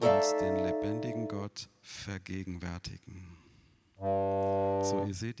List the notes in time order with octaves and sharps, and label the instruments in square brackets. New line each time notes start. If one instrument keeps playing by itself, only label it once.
[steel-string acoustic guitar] A3 D#4 A4 D5 E5 F5
[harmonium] G2